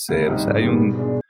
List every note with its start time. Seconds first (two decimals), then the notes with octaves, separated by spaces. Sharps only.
0.09 D2
0.26 C3 G3 C4 D#4
0.43 G#2
0.60 D#3 G3 B3
0.78 B2
0.95 G#3 D4